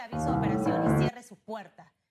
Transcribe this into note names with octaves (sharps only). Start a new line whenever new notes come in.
D#2
C2
A2
A1
D2